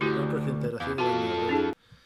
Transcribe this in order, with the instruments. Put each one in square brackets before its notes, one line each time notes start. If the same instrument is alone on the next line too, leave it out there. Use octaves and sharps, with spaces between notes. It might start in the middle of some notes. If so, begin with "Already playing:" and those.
[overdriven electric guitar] D2 [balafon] E4 F#4 G4
[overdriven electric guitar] E2 [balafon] F5
[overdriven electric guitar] F4 A4 [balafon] F#4
[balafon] C#4 D#4 G#4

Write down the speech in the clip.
Porque era un colegio de integración y baños raros.